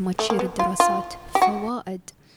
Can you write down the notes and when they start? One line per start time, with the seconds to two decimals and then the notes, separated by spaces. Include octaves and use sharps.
0.19 A3
0.30 A#3
0.39 B3
0.59 F4
0.80 F4
1.35 G4
1.42 F#4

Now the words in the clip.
ما تشير الدراسات فوائد